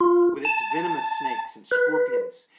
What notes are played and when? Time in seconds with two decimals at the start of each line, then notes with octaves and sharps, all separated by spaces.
0.01 F4
0.45 A5
1.71 B4